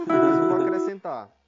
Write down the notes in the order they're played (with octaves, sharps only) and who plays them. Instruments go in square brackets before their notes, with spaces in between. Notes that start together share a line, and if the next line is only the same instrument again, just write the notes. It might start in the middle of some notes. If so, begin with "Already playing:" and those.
[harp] E4 F#4